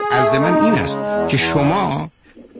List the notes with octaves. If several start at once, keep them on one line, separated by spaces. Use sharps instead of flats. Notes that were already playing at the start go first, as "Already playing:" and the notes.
Already playing: G#4
A3
D#4
C#3
G#3
E2
E2
C#3